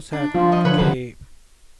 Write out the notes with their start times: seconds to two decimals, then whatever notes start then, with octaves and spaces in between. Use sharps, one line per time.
0.13 D4
0.34 F3 F4
0.52 G2 D#5
0.65 D3 B4 C#5
0.79 F3 F#3